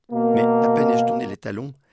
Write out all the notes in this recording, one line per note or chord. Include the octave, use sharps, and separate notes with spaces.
B2 A#3